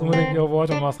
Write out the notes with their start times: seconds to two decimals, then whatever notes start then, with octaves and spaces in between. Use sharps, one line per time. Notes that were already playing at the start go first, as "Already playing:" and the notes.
Already playing: D3
0.13 C4
0.71 D4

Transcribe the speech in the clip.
unbedingt ihre Worte und Maß